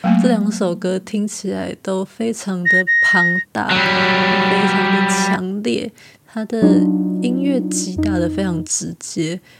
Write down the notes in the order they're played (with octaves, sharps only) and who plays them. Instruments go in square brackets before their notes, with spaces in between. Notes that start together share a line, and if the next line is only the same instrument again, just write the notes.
[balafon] F#3 A3 A#3
[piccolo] A#6
A#6
[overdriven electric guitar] F#3 G3
[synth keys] F#3 D4 D#4 F4
F2 D#4